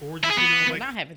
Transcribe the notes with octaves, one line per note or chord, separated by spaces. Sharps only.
E4
G#4
B3